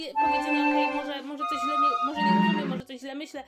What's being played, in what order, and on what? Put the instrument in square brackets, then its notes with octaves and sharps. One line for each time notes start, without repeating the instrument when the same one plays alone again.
[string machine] D4 C5 G5 [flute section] A5
[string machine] F5 [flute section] D#6
[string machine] F3 F#3 G#3 [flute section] A#5